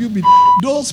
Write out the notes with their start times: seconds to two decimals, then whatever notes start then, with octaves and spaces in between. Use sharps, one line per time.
0.23 B5